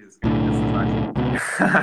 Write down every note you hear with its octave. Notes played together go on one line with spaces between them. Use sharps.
B1 A2 D3
C#2 B2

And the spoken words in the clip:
It's going to be just as nice.